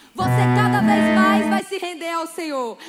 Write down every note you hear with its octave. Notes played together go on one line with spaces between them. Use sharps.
B2
A3 D#4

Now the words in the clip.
Você cada vez mais vai se render ao Senhor.